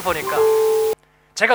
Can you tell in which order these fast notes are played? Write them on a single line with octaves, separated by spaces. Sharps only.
G4 C6 G#5 A4